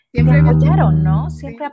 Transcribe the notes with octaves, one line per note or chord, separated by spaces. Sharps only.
D#2